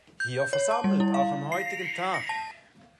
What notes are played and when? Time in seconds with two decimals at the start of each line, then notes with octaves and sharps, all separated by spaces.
0.20 G6
0.53 C#5
0.71 A5
0.84 G3
1.00 E4
1.14 F5
1.52 C7
2.14 A#6
2.29 A5